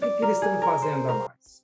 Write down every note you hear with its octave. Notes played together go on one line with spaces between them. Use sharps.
D5
A#4
G#4
A#4
C5
A#4